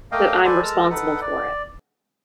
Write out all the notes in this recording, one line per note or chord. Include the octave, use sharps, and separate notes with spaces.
A3 A#3 D#5 F5 G5
A4 B4 C5 D5 G#5
G#3 A4 A#4 A5 A#5
D#4 A4 B4 F#5
D5